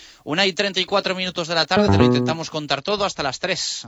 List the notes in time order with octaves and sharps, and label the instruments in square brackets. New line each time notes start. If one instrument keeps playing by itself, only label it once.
[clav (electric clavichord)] G#3
G2
B2